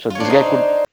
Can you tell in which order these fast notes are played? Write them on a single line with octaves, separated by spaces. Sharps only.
F4 C#5 D4 C5 D#4